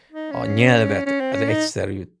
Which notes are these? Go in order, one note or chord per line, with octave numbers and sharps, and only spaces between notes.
D#4
C#4
C#4
C4
C#4
D#4